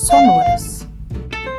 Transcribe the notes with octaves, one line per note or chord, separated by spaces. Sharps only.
F5
F#5
F5